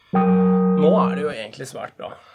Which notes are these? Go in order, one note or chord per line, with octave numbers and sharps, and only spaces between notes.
F#3 A#4 G5 D#6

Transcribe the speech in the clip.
Nå er det jo egentlig svært bra.